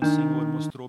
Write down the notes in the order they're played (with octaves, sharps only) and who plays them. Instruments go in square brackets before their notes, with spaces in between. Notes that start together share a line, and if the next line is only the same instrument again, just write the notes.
[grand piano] D#3 [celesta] D4